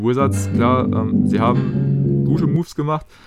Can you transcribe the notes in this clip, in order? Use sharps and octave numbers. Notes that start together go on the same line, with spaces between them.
G2
D3 G3 B3
G2
D3 G3 B3
C#2
C#3 F#3
C#2
F#3
C#3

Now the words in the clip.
Wizards, klar, ähm, sie haben gute Moves gemacht,